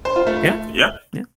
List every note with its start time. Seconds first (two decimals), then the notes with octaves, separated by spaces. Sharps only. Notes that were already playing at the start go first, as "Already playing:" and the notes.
0.05 C5
0.16 F4
0.27 A3